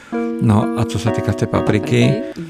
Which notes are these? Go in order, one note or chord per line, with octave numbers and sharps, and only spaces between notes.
A#3 E4 A#4
A#3 E4 A#4
B3 D#4 F#4 C#5 E5
B3 D#4 F#4 C#5 E5
D#4 F#4 C#5 E5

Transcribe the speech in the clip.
No a co se týká té papriky, papriky?